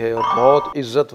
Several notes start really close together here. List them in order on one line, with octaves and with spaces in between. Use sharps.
A#5 B5 C#6 D6 G5